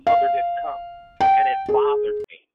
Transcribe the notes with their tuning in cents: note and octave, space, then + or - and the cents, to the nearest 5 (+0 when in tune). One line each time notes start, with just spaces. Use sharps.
F5 -10
G5 -15
G#4 +15